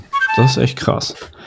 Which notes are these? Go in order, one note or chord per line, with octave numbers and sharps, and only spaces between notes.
C#6
G6
A5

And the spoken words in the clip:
Genau. Das ist echt krass.